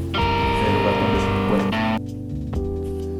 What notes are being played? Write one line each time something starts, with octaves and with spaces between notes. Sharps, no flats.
G3 A#4
A2